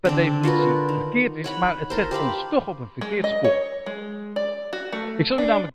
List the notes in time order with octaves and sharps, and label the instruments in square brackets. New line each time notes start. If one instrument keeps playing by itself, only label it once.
[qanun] D3 C4 D4
F4 F#4 A#4 B4
D#3
C#5 F#5 B5
A4 A#4 C5
G4 C5 F5 B5
[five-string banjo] G#3
D#5
C#5
G#3
D5
F#4
A3
D4